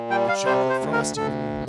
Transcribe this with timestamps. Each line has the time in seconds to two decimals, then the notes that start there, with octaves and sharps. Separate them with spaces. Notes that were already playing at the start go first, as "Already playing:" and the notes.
Already playing: A#2
0.10 G3 G5
0.29 F5
0.45 C3 C5
0.70 C5
0.81 D2
0.93 A#4
1.17 D2 A4